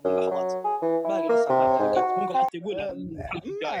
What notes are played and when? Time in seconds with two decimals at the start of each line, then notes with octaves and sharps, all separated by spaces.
0.05 F#2
0.31 F#3
0.64 G#4
0.82 E3
1.05 E4
1.29 A#3
1.49 C3
1.79 G#2
1.96 F#4
2.34 C4